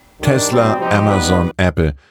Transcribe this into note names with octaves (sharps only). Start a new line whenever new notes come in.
G2 D#3 G3 D4
B2 G3 C4
C3 F3 C4 D#4 G4
G3 B3 D#4 B4